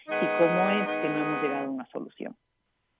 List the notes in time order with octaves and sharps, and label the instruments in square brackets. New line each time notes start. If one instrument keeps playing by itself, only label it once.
[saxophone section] D#3 G#3 B3 D#4
D#3 G#3 B3 D#4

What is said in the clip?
y cómo es que no hemos llegado a una solución.